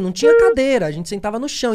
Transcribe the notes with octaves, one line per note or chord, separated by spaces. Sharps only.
A#4